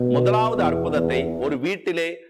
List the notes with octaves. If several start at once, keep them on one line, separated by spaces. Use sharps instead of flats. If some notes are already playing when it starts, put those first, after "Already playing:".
Already playing: B2
E2
E2